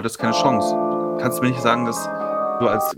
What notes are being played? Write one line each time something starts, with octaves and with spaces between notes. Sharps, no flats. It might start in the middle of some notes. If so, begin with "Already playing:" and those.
E3 F3 A3 D4
D6
G#3 C#4 C6
D#4
F#4 D5 D#5
G4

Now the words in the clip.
hattest keine Chance. Du kannst mir nicht sagen, dass du als